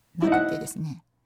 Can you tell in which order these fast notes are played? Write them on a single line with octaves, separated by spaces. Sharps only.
E4 D#4 F#5